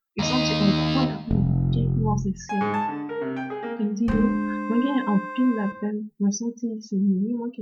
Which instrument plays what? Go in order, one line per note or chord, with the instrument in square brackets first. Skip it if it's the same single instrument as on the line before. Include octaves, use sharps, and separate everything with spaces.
[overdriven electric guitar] D#2 D#4
[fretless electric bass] F1
[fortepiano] G#5
G#2
A5
D3
A#4
C3
G5
G#4
A#3
[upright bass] G#3 D4 [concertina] C5